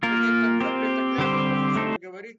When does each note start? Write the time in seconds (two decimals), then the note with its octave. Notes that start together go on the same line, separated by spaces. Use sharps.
0.03 A#3 F4 A#4
0.60 C4 G4 C5
1.18 D3 G3 C4 G4 C5
1.76 A3 D#4 A4 C5